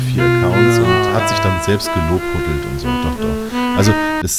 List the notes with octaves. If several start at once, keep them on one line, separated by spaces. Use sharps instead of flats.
F4
F4
F#4
E4
E4
F4
B3
A3
B3
D#4